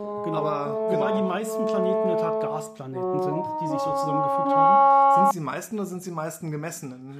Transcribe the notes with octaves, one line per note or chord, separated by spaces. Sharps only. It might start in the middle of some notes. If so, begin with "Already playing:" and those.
Already playing: G#3
A3
A3
F#3
D#4
C#4
C#4
C#4